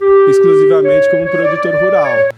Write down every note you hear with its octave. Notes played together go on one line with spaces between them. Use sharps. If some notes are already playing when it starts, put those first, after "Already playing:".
G4
C#5
C#5
D5
D5
C#5